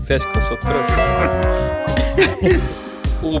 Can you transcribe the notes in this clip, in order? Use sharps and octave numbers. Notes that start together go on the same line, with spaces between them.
G3 D5
A#3 B3
F#3 E5
D#4
C#4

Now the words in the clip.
Você acha que eu sou trouxa? O